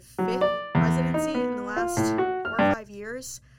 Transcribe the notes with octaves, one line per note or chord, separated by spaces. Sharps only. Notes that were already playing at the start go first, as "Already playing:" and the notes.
F#3
D5
E2
D#4
B3
F4
A2
F#4
F6
G2